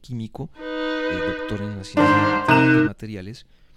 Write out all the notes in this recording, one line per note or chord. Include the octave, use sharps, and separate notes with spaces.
D#4 B4
G#2 D#3 D4 C5
C3 D#4 A#4 F#6 E7